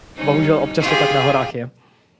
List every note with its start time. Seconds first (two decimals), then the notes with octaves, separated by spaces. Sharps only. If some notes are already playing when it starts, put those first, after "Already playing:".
0.15 G3 C#4 D#4
0.80 F4 G4 G#4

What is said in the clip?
bohužel občas to tak na horách je.